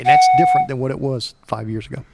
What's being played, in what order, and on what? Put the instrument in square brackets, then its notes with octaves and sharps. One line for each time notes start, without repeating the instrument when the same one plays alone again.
[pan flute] F#5